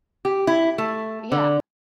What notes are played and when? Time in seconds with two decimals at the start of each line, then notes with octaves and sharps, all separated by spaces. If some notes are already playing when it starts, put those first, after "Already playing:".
0.25 G4
0.47 E4
0.78 A3
1.32 D3